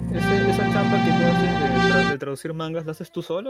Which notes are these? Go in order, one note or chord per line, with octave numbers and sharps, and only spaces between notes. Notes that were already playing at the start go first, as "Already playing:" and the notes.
Already playing: C2 A#2 F3
G4
G4
G4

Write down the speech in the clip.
ese, esa chamba que tú haces de, tra- de traducir mangas, ¿la haces tú solo